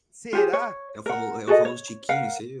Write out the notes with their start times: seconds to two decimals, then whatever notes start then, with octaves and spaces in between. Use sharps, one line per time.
0.33 F4 G4 G#4
0.53 C#5
1.06 A#4 F#5
1.47 F#4 G#4 A4 D#5
1.65 C#5
2.09 A#4 F5 F#5